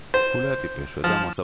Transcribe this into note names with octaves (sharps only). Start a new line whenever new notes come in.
C5
F3